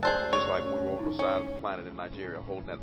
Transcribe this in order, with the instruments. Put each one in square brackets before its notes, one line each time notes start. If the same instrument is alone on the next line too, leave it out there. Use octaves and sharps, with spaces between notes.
[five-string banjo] G#4 C5 A5 [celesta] D5 E6 F#6
[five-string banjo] C#5
[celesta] D#4 E4
[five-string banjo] C#4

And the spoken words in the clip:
Just like when we were on the side of the planet in Nigeria holding that